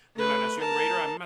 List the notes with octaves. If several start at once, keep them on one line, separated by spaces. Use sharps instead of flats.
A3 B4
A#4 A5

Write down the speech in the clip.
de la Nación Raider. A mí me